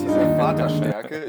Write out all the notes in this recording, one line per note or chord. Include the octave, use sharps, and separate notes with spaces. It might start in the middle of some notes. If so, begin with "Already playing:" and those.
Already playing: G2 F4
G3 D#4
D4
D#2 D#4
G#3
D#2
D3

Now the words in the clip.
diese, diese Vaterstärke.